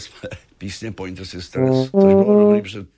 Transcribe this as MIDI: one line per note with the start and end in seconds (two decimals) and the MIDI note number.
1.57 1.81 48
1.94 2.22 55
2.25 2.56 56